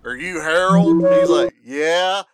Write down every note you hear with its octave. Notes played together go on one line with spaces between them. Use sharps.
F3
E4
C#5
F4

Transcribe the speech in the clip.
Are you Harold? He's like, Yeah.